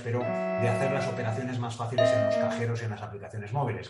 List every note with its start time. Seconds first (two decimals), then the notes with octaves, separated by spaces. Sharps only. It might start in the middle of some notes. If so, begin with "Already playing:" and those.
0.21 F#3 E5
1.98 C4 D#5 E5
2.33 A#3